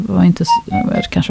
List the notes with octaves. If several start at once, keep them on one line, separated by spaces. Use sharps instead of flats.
A#5
F#5
F5